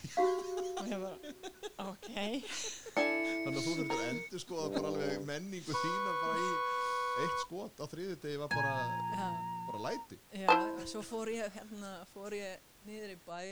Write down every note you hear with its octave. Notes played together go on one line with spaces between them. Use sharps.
F#4 G4 F5
D4 E4 A4 G#5 C#7
A#4
G2
B4 C#6
A#2 F3 G#5 A#5
E4 C5 A5